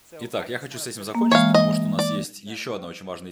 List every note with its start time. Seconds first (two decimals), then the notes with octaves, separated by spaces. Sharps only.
1.15 A#3
1.32 E3 G#3 C#5 F5
1.54 D#5
1.99 D5